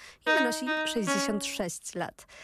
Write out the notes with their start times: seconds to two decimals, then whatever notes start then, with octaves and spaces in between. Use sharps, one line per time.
0.27 D#4
0.67 D#4
1.07 C#4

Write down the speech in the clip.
i wynosi 66 lat.